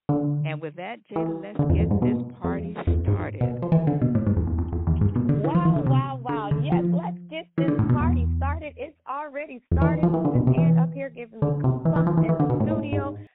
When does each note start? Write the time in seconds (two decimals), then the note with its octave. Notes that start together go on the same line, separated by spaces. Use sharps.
0.09 D3
1.16 E3
1.59 D3
1.70 F2
1.80 F2
1.91 G#2
2.02 B2
2.44 F2
2.87 F2
3.08 G#2
3.41 B2
3.62 F3
3.72 E3
3.87 D3
4.02 B2
4.15 A2
4.27 G#2
4.36 F2
4.47 E2
4.58 F2
4.72 F2
4.87 E2
5.01 G#2
5.16 B2
5.29 D3
5.44 E3
5.55 F3
5.65 E3
5.76 D3
5.86 C3
6.29 D3
6.51 D3
6.72 F3
7.58 E3
7.68 D3
7.79 A2
7.89 B2
8.00 E2
9.71 F2
9.82 E3
10.03 F3
10.14 E3
10.25 D3
10.35 B2
10.47 C3
10.58 E3
11.42 D3
11.64 C3
11.85 E3
11.96 E3
12.07 F3
12.17 E3
12.29 E3
12.40 D3
12.50 B2
12.60 A2
12.71 A2
12.92 G#2